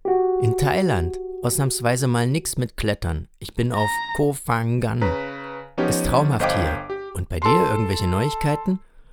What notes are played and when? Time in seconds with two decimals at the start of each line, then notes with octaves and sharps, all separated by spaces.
0.05 F#4 G4
3.75 A#5
5.01 C#3 B4 A#5
5.78 F3 B3 C#4 D#4 G4
6.39 G1 C5 D#5 F5 G5 D6
6.90 G4
7.42 A4 C6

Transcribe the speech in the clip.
In Thailand. Ausnahmsweise mal nix mit Klettern. Ich bin auf Koh Phangan. Ist traumhaft hier. Und bei dir irgendwelche Neuigkeiten?